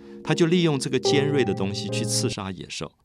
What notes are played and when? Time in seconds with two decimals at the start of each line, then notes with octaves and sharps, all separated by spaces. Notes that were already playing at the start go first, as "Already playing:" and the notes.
Already playing: G#3 C#4 F4 A#4
0.23 G#3 C#4 F4 A#4
1.05 A#2 G#3 C#4 G4 G#4 C5
1.88 A#2 G#3 C#4 G#4 C5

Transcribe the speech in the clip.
它就利用这个尖锐的东西去刺杀野兽。